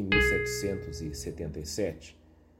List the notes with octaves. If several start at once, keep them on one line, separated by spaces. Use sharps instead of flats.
B1 G#4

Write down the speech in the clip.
em 1777.